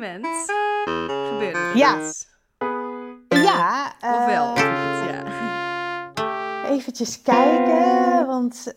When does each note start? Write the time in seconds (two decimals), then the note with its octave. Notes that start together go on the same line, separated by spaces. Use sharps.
0.24 E4
0.49 G#4
0.86 E2
1.08 C#3
1.54 F3
1.82 D#3
2.61 B3 G#4 B4
3.32 F3 A6 B6
4.56 C#3 F4 G4 A4
5.20 F4
6.17 A3 G4
7.32 B3 C4 F4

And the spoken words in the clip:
moment gebeurde er ja. iets. Ja. Of wel, of niet, ja. Eventjes kijken, want